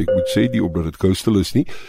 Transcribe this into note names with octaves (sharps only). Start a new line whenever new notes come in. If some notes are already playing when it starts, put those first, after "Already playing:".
C5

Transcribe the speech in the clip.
Ek moet sê die omdat dit coastal is nie,